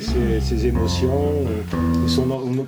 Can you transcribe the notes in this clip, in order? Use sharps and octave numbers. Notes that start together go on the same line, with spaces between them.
C2
F2
E2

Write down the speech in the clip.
ses, émotions ou, son,